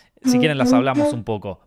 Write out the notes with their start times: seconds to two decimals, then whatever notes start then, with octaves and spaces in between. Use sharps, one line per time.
0.25 C4
0.29 B3
0.60 B3
0.69 C4
0.95 D4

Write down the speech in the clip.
Si quieren las hablamos un poco.